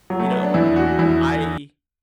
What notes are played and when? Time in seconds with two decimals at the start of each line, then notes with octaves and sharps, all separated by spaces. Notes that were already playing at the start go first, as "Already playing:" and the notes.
0.10 F#3
0.19 A3
0.31 B3
0.43 D4
0.54 E2 E4
0.76 F#4
0.99 E2 E4